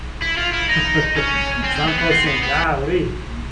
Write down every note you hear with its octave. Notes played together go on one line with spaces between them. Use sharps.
E4
F4
E4
D#4
C#4
C4
C4
B3
B3
C4
B3
B3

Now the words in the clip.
Some folks saying, golly,